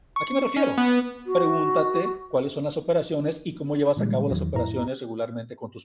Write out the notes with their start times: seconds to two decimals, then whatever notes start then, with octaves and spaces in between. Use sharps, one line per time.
0.16 C#6
0.57 C#4
0.78 B3
1.26 F#4
3.97 A#2 D3 E3 G3 G#3
4.30 E2 D#3 E3 F#3
4.55 F2 A2 E4 A#5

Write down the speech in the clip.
¿A qué me refiero? Pregúntate cuáles son las operaciones y cómo llevas a cabo las operaciones regularmente con tus